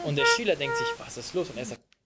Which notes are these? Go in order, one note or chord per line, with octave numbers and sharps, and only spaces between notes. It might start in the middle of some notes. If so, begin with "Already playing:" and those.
A#4
A#4